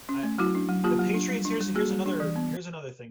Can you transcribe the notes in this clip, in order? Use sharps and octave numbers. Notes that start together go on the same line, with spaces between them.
C#4
A3
F#3 E4 F#4
D4
F#3
A#3 F4 G4
F#3
D4
G3
D4
G3
A#3 F#4 G#4
G3
D4
E3
B3